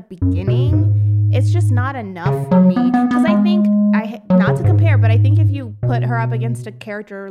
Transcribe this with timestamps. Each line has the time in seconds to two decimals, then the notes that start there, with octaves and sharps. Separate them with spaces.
0.22 F#2
0.47 B2
0.67 F#2
0.73 G#2
2.26 C#3
2.51 F#3
2.76 B3
2.94 B3
3.11 B3
3.28 G#3
4.30 F#3
4.47 C#3
4.64 G#2
5.83 B2